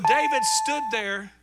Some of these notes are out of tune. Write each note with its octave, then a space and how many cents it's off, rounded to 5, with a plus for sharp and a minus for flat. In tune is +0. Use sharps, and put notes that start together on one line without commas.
A5 -5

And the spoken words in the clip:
David stood there